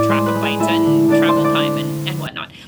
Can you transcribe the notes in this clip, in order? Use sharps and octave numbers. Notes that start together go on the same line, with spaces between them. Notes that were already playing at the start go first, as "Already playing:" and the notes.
Already playing: A2 D5 D6
G#3 C5 C6
B4 B5
G#3
G#4 G#5
A3 E4 E5
D3
D3 D4 D5
C5 C6
D3
D5 D6
D4